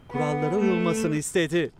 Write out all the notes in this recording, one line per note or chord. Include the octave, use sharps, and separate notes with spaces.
B3
A3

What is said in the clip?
Kurallara uyulmasını istedi.